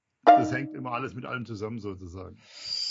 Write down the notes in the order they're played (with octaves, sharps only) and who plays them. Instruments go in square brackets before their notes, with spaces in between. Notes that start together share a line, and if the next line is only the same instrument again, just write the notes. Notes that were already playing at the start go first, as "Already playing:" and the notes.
[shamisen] D#4 D5 F5